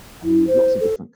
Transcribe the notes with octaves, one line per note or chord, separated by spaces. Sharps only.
E4
C5
A4